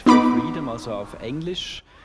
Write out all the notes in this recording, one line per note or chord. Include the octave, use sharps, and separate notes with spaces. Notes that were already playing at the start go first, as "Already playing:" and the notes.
B3 D#4 B5 D6 D7